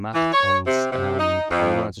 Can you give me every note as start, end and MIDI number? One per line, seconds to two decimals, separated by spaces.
0.14 0.33 52
0.33 0.56 73
0.67 0.91 48
0.92 1.18 48
1.19 1.45 63
1.50 1.84 41